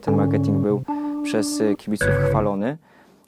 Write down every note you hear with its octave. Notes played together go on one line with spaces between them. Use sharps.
G#2 D3 C#4
C3
D4
G1 C#2 B4 C#5